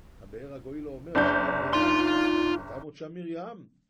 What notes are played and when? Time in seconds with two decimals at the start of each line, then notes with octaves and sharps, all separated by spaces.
1.15 F#1 D4 G6
1.73 D#4 F4 C6